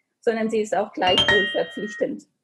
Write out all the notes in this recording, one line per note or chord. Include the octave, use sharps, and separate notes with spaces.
F7
G7
A#6